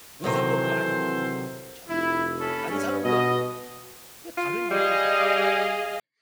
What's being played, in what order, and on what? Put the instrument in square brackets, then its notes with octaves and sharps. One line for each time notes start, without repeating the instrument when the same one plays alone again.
[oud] C3 D#3 F#3 [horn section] E3 A4 C5
[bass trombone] F1 [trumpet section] E4
[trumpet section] C#4 A4 B5
[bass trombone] G2 [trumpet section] C#4
[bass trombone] B2 [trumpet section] D#5
[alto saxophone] F4
[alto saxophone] G3 [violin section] G#4 D#5 F5